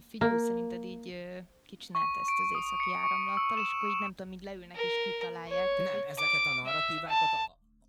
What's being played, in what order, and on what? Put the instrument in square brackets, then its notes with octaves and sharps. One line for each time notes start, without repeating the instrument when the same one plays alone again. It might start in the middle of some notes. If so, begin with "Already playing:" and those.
[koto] A#3
[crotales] C#6
D7
D#6
C#7
C#6
E6
E7
[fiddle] A#4
C#5
D6
E5
A5